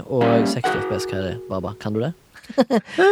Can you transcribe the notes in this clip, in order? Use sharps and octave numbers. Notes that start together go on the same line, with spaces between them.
G3 A#3 C#4 G#4 F5
F#4 G#4 A#4 F#5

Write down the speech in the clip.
Og 60 FPS, hva er det? Baba, kan du det?